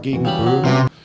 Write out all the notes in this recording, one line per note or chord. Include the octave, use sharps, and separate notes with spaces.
E3 F#4
C#3 G3 B5
F#3
C3 C#4 B4 E5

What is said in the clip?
gegen Böhme.